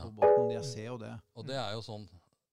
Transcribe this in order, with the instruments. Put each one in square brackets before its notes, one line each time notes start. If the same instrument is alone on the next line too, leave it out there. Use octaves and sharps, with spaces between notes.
[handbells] G#4 B4 D5 G#5